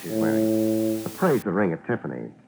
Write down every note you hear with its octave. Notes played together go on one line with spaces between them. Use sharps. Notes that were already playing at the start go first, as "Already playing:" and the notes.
A2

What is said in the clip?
she's wearing. Appraise the ring at Tiffany